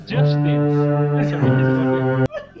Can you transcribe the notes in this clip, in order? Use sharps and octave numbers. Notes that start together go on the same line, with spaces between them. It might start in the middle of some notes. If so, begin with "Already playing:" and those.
D3
C3